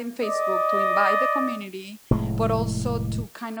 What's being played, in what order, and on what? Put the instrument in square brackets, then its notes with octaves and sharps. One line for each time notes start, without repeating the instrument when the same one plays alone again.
[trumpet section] D5 D#5
[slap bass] F1 A2 G#3